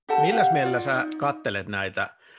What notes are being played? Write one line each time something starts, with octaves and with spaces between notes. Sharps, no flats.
G4 A4 F#5 A5
G4 F5 F#5
F4 D5
D#4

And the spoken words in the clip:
Milläs mielellä sä kattelet näitä